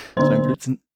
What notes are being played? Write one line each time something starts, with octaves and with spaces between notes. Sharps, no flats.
D3 F#3 B3 D4 C5 C6